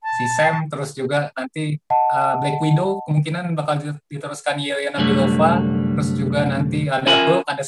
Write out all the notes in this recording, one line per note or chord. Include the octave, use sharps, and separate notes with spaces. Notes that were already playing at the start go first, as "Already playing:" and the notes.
A5
D#5 F#5 A5
C2 F#2 D3 G3 A3
C#4 F4 A#4 E5 G#5 B5